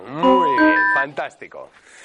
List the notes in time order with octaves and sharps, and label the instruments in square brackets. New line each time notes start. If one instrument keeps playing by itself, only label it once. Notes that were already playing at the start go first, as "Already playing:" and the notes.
[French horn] C4 [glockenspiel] B5
[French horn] D#4 [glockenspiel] G6
[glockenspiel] A6